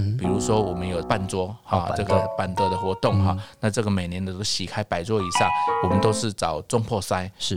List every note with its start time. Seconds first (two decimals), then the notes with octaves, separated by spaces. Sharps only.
0.24 B1
1.86 F5
2.09 C#5 D5 E5 A5 B5 C#6
2.57 A#4
3.06 C#4
5.20 D6
5.35 F#5 G#5 B5
5.67 A#4 C#6 D#6
5.90 A3 C4